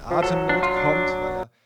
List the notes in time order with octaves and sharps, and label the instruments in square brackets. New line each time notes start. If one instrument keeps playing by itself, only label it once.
[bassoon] F3
[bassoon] F#3 [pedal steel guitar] A4
[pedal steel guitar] D4
F4
D4